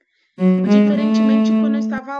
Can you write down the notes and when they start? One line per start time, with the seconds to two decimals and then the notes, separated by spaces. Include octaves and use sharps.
0.38 F#3
0.67 G#3
0.95 A3